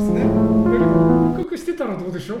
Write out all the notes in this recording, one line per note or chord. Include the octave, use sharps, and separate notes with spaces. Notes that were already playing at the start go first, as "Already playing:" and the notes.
Already playing: G#3
F3
A2
A3
A3
F4
E3
E3
B3